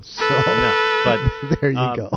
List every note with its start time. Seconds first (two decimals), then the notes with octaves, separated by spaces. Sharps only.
0.19 A4 B4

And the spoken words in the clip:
So no, but there you um, go.